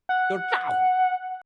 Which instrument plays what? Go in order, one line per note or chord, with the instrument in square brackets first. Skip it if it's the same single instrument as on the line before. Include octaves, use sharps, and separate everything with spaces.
[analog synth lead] F#5